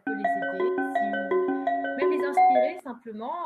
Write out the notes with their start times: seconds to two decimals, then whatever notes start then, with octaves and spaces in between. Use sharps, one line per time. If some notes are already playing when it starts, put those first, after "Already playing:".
0.07 C#4
0.24 F5
0.42 C#5
0.60 F#4
0.78 C#4
0.95 F5
1.13 C#5
1.31 F#4
1.48 C#4
1.67 F5
1.84 C#5
2.02 F#4
2.20 F#4
2.37 F#5
2.55 D#5